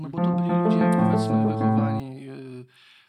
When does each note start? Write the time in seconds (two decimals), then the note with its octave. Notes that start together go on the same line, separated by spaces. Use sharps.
0.18 F3
0.33 F3
0.49 F3
0.65 A3
0.81 F3
0.98 A2
1.13 A3
1.30 A2
1.45 A3
1.61 A2
1.78 A2